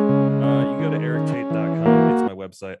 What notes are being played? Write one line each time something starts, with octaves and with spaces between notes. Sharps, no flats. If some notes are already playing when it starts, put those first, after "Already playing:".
Already playing: G#3 C#4
C#3
C#4
D#3
C#4
E3
A#3 F#4